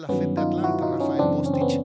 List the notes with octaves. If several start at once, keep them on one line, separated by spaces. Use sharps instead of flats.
G2 D#3 F#3 B3 C#4
D#4 F4
E4 F#4
D#4 F4
C#4 D#4
F#2 C#3 E3 C4 D4
C#4
C4
B3 C#4